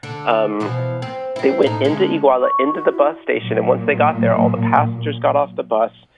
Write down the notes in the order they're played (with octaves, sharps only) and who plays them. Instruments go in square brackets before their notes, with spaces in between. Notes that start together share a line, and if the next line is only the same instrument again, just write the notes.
[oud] D3
B2 E3 F3
C4
C4 E4
A2 D#4
D3 G#3 C#4
[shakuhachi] C#6
F#4
E4
[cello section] A#2 F#3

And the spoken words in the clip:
Um, they went into Iguala, into the bus station, and once they got there, all the passengers got off the bus,